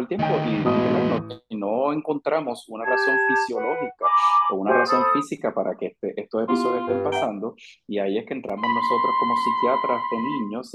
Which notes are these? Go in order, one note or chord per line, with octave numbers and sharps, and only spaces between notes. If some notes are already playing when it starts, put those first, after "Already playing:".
D2 D#3 D#5 G5
A1 E2 B2 G#3 D#6
G4 A5 G#6
B4 F#5
G#5 A#5 B5 D6
F#4 G4 C5 G#5
A4 C5 B5 D#6
B3 E4 F4 G4 C6
G2
E5 F#5 G5 A#5
B5 C6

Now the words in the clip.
el tiempo, y, y ¿verdad? No, no encontramos una razón fisiológica o una razón física para que este, estos episodios estén pasando, y ahí es que entramos nosotros como psiquiatras de niños